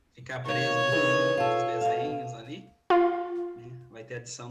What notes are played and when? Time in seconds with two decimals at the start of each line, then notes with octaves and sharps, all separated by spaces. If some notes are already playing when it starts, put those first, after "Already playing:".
0.46 D#3 A#3 C#5
0.92 D#3 E3 G#4
1.37 F4 A4
1.81 B2 F5
2.90 F4